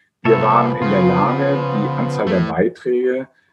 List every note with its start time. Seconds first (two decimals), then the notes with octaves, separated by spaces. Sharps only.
0.25 C2 F3 B3 A4 C#5 E5
0.82 C#3 F4
2.27 A3 E4